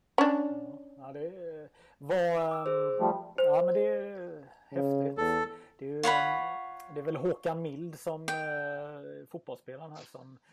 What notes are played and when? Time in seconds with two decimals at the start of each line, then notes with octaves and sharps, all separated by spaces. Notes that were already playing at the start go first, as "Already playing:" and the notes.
0.18 C#4 D4
2.51 D6 E6
2.66 G#4 C5
3.00 F3 G3 A3
3.38 C5
4.74 C#3
5.17 E2 A4
6.03 F4 C#5 F#5 B5
8.28 G5